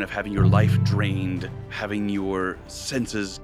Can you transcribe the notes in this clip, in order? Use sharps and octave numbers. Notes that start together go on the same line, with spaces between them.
G#2 C3 F3 F#3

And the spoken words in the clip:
of having your life drained, having your senses